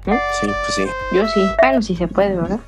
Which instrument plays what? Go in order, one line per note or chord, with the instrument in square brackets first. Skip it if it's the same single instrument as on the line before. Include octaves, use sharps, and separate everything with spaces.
[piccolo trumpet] D5 [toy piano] F#5
[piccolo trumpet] D5
C5
E5
[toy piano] E5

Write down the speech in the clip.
¿no? Sí, pues sí. Yo sí. Bueno, sí se puede, ¿verdad?